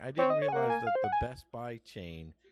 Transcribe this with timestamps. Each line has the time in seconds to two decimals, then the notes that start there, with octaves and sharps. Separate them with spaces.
0.18 C4 C#5
0.30 D#5
0.42 C#5
0.48 G#5
0.52 A#3 F#5
0.70 G#5
0.87 F5
0.95 C5
1.04 F#5
1.12 G#5